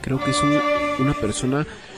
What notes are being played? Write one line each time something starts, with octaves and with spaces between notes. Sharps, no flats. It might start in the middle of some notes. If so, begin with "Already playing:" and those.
D4 D5